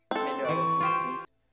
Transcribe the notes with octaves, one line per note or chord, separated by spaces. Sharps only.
C4 A4
E3 D5 C#6
F4 G4 C5